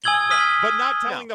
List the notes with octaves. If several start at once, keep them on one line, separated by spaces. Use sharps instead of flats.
G#5 D#6 E6 G#6 F#7 G7
D#6 F6 B6 D#7 F#7